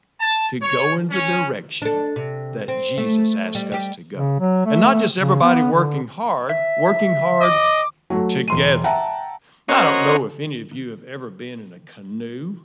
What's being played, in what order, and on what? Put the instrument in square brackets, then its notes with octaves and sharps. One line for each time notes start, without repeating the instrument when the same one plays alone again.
[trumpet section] A5
C#5
C#4
[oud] D4 A4
C3
C4
A3
G3
G3 G4
[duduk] C#3
F#3
A3
C#3
B3
D3
[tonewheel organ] E5
[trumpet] D#5 [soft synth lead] D6
[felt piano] F#3 A3
E1 C6 D#7
E5 F#5 G5 A5 A#5
[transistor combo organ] C#4 F#4 A#4 C5 C#5 D#5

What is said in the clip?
to go in the direction that Jesus asked us to go. And not just everybody working hard, working hard together. Now, I don't know if any of you have ever been in a canoe.